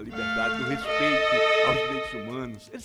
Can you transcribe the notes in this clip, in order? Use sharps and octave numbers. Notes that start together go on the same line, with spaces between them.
A3 F5
A4 D#5